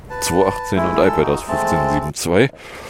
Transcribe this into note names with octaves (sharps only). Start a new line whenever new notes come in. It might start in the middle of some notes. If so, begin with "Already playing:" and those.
B4 A5
G#3 A3 E4
G#3 A4 E6
D#4 F#4
G#3 A3 C4 A5